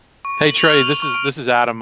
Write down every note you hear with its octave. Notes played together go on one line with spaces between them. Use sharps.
C#6
F#7
F7
F6
D#7
C#6
D7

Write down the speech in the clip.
Hey Tre, this is this is Adam.